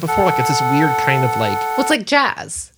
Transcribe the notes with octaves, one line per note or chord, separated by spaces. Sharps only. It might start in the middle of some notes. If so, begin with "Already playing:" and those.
A4 F#5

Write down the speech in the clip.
before. Like, it's this weird kind of like Well, it's like jazz.